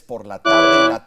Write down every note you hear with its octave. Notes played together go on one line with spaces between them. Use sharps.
E2 E4 C#5 D6 F#6